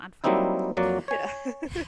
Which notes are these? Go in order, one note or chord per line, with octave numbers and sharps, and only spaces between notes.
F#3 G3 A#3 C4 D#4 E4
F2 F#3 A#3 F#4 D5
C#5 G#5